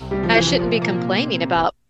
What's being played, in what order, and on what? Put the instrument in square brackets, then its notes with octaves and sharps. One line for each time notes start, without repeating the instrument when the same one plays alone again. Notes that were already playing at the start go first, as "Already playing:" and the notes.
Already playing: [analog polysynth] C2 C3
[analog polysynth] C2 [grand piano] G3
[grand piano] F3
[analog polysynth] C3 [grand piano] E3
[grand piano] F3
[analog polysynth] A#2
A#3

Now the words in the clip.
I shouldn't be complaining about